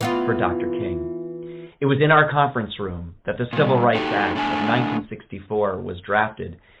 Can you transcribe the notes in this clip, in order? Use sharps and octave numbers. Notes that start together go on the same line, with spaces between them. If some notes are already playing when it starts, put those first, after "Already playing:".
E3 B3 F4
A#2 G3
D#4 F#4 G4 A4
A2 A3 D4 G#5